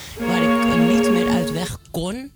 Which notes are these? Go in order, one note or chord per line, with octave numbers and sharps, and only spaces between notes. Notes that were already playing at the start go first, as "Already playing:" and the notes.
A#3 G#4 C#5